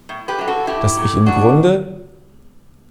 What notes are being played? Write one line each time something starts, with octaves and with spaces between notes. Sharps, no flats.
A2
G4 B4
F#3 A3
F#4 A4
A2 E4 G4
F#3 A3
E2 D4 F#4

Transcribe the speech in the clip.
Dass ich im Grunde